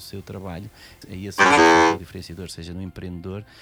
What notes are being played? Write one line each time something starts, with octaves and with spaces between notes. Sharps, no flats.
G2
F#2
D3
E2